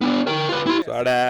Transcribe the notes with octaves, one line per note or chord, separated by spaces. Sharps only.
B3 D4
A#4 G5
F4 B4
E4 C6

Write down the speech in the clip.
Så ingen PC, så det...